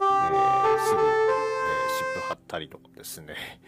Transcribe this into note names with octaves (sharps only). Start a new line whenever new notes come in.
G4
G4
A4
G4
A4
A4
C5